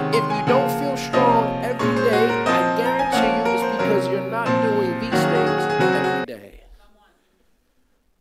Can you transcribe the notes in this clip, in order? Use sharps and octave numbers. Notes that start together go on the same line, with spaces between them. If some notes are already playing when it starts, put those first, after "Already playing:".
Already playing: C3 D#3 G#3 C#4 F#5
C6
G#5
C#3 F3 A#3 F#5
C3 F3 A#3 C#4 D#5
A#2 G#3 C#4 C#5
C5
F#4
A#4
F3 C4 D#5
A#5
G#5
F3 A#3 C#4 F#5
A#4
C5
C3 F#3 C#4 A#4
A#2 F3 C4
D#3 F#3 A#3 C#4 F#4
G#4
F#4
G#4
F#4
G#4
C#3 F#3 C4 F#4
G#4
F#4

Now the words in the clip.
If you don't feel strong every day, I guarantee you it's because you're not doing these things every day.